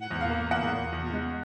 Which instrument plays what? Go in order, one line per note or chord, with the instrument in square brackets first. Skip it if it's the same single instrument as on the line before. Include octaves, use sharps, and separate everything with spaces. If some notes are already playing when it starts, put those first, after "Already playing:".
Already playing: [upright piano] F#5
[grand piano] E2
[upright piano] F5
[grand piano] A#3
[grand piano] E2 [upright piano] F#5
[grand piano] E2
E2
G#3